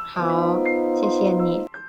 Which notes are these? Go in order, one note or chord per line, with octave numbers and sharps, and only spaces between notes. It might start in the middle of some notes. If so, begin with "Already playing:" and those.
B3 D#4 F4 C5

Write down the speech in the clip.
好，谢谢你。